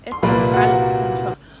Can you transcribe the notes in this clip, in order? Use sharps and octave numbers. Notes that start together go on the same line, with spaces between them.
C6
C2 A#2 G3 A#3 B4 B5
F#4 F#5